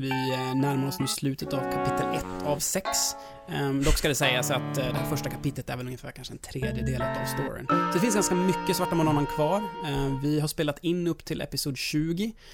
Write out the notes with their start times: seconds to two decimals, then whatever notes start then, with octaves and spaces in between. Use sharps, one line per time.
0.11 G5 A5
0.30 G4
0.60 F#3
1.00 A3 G#4 E5
1.44 B1 C#4 F#4
2.21 F#2
2.85 A3 C#4 F5
4.23 A2 D3 F#3 D#4 A4
4.94 E3 A#4
6.62 C2 A3 G#6
7.00 C3 A3 E5 A#5
7.69 F3 D4 A#4 E6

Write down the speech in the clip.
Vi eh, närmar oss nu slutet av kapitel 1 av 6. Ehm, dock ska det sägas att eh, det här första kapitlet är väl ungefär kanske en tredjedel av storyn. Så det finns ganska mycket Svarta Madonnan kvar. Ehm, vi har spelat in upp till episod 20